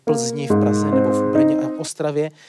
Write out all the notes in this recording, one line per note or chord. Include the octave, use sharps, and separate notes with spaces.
A#3
G#2
C4
D#4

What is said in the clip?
Plzni, v Praze nebo v Brně a Ostravě,